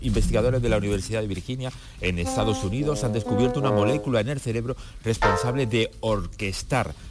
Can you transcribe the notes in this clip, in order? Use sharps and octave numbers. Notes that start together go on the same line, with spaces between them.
F3
A#1
F3
C4
C4
G#2
B3
G#2
A4 A#4 C5 D#5 F5 A5